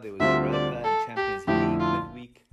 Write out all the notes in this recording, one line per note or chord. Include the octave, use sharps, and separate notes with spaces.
D2 D3 G3 C4 F4 E5
D5
A4
G4
F2 D3 A3 E4 G4
F4